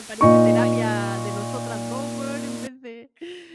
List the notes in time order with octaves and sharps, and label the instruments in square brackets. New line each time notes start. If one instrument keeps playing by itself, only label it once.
[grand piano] A#2 D#4 C#6